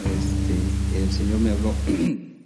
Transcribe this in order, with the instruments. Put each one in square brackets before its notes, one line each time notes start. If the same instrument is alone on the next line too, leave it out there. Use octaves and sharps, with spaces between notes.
[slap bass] C#2 G2 D4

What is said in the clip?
Este, el Señor me habló